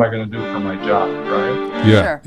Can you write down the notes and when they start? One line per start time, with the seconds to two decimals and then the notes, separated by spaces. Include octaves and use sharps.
0.32 G3 D4
0.78 D3 A3 D4 F4
1.25 G3 D4 G4
1.72 G3 A#3 C#4 D4